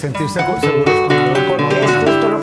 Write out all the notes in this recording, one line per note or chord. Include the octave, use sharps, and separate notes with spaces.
G3
E3 F#5
D3 A4
G2 F#4
D3 F#4
F#3 G4
D3
G4
D3
F#4
E4 G4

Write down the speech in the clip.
sentirse no. seguros con algo como Porque es justo lo